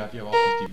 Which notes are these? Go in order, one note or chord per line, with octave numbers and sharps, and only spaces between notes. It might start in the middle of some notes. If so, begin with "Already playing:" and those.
A#4